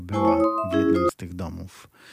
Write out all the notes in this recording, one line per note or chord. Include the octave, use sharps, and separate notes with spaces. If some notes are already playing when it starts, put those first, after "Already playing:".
A3 E4 C5 G#5 A5 C#6
E4 C#5
C6 D#6
E5
C#4 E4 G#4
F4 C5 D#6